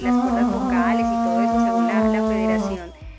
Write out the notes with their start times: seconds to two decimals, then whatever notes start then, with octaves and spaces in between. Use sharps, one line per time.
0.02 B3
0.21 C4
0.31 A#3
0.40 B3
0.50 G3
0.59 C4
0.68 B3
0.78 A#3
1.92 A3
2.61 G3